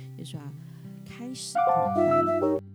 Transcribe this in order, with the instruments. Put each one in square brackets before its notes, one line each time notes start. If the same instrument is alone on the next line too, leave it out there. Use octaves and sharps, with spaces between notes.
[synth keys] F5 F#5 D6
[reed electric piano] C5 A5
[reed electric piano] D#4 F4 [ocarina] E5
[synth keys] E6
[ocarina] E5
[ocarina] D#4 [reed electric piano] G4 A#4 C#5